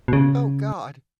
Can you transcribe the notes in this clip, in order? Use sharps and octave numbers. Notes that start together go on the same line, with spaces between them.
B2
C#3